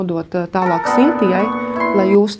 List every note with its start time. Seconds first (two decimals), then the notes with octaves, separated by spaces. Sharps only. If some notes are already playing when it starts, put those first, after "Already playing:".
0.62 A4 A#4
0.85 A#2 B3 D4
1.39 C#6
1.76 E4 C6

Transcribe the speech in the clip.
nodot tālāk Sintijai, lai jūs